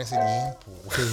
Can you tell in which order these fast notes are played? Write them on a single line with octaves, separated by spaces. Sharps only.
F#5 E5 C5